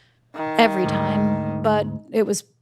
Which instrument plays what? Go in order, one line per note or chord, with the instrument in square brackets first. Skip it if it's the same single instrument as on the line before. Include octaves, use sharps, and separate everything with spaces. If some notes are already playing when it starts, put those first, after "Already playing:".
[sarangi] D#3
[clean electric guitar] D2 G#2